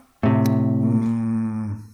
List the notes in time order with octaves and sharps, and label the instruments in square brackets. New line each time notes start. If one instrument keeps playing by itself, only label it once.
[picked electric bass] A2 C3